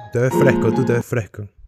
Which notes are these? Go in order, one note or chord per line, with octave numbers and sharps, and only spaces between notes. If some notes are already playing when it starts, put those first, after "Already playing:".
Already playing: D#5 G#5
A#2 F3 G#3 A#5
G#5